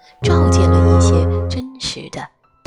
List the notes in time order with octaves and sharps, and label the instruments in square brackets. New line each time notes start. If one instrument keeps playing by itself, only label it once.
[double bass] F2 [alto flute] G#4